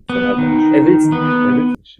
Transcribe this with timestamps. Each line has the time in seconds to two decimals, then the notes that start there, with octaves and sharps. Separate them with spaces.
0.10 B3
0.38 D#3
1.12 B3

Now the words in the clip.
Sein Alter nicht. Er will's nicht. oder? Er will's nicht.